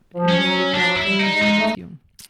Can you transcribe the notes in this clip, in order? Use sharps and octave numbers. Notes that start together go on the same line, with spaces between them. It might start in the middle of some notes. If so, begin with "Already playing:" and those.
F3
C#4
F#3
F#3 D4
E4
G3
D#4
G#3
D#4
A3